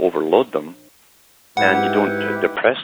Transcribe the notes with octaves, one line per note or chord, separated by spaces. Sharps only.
G#2 E4 G4 B4 F#5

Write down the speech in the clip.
overload them and you don't depress